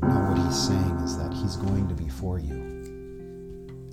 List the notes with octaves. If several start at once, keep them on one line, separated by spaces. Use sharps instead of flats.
C#2 C3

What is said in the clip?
No, what he's saying is that he's going to be for you.